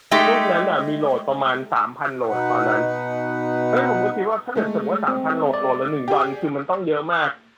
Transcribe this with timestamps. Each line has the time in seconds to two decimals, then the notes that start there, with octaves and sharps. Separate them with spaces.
0.11 G#3 A3 D#4 G4
2.28 B2 D#4 B4 F#5
4.56 G#3 A3
5.08 C4
5.54 D5
6.08 G4 G#4